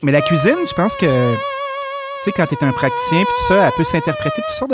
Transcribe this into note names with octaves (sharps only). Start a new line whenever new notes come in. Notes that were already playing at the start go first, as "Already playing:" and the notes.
D#5
C#5
B4
D#5